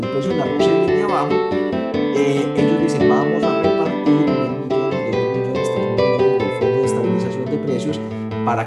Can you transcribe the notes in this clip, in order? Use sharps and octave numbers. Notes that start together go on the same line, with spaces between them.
G3 C4
G3
B3
D3
E4 G4
D3
D3 F#4 A4
D3 A4 C5
G3 F#4 A4
G3 D4 F#4
A3 C4 E4
D3 B3 D4
D3 C4
D3 C4
A3 B3 D4
D3
A3 D4 F#4
A3
G3 E4 G4
G3 E4 G4
G3 B3 D4
D3 B3 D4
G3 C4 E4
D3
D3 E4 G4
G3 A4 C5
B2 G4 B4
G3
B2 A4 C5
G3
B2 B4 D5
B2 G4 B4
B2 A4 C5
B2 G4 B4
A2
F#3
A2
A3
F#3
A2
A2
A2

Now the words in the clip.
el precio del arroz se viene abajo, eh, ellos dicen, vamos a repartir mil millones, dos mil millones, tres mil millones del Fondo de Estabilización de Precios para